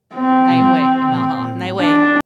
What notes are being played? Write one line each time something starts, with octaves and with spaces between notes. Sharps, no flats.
C4
D4